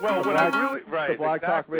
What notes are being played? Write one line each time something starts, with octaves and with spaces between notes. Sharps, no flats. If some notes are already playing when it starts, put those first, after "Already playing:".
Already playing: A#4
C#4
C#4
C#4
C#4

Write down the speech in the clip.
well, the what I Blog- really right the Blog Talk exactly.